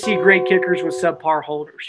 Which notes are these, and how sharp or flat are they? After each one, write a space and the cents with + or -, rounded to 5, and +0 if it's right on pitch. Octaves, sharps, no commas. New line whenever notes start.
F#4 +0 C5 -40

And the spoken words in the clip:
see great kickers with subpar holders.